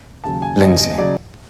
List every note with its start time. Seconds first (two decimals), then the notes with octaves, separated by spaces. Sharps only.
0.24 D#2 C#3 F#3 A5
0.42 G#5
0.61 D#5
0.79 D#5
0.98 C#3 F#3 D5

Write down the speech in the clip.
Lindsay。